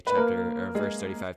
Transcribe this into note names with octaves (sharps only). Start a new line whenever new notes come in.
B4
A#3 A#4
G#3 G#4